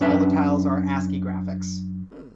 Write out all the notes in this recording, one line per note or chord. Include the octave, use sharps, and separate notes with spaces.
F#2 C#4 D4 B4 E5